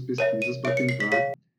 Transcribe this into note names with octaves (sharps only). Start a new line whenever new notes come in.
A#4 C#5 E5 D#7
D#7
A#4 C#5 E5 D7
C#7
C7
B6
G#4 C#5 F5 B6